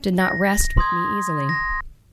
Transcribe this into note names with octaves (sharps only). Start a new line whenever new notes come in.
A#6
C6 D#6 G#6
A#6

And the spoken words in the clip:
did not rest with me easily.